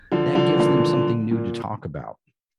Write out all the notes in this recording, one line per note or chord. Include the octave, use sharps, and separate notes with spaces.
D3 F3
D3 F3
E3
A#2 D3
A#2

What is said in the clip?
that gives them something new to talk about